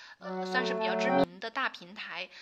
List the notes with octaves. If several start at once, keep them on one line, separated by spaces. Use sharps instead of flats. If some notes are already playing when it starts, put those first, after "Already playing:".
F#3 D5
F#5
A3 F#5
A5
F#3 A5
C#3 G5